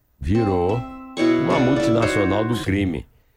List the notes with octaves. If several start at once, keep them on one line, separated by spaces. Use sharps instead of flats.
C4
E5
B2 E4 C#5 C#6
C#3 D5 F#5
E4 D5
D#4 F#4 C5 C#5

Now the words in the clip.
virou uma multinacional do crime.